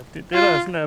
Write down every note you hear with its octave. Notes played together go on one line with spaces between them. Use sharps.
F4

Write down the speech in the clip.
det, det der er sådan er,